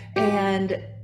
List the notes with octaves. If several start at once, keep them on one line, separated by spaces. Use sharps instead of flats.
G4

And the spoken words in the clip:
and